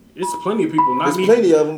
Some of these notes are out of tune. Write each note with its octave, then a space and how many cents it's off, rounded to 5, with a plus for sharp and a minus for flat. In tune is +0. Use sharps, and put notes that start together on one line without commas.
B5 -40
B5 +0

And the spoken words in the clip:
it's plenty of people. Not There's me. plenty of them.